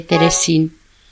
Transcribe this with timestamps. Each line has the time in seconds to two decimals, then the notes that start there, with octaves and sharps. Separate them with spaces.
0.11 G#4
0.15 C#5
0.19 F#4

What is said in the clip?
Teresín,